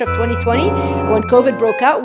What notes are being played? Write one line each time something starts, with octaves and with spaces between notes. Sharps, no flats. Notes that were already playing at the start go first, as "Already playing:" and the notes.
F2 B4 E6 D7
G2 C#3 F#3
A#2 C5
G#5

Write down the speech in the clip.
of 2020 when COVID broke out.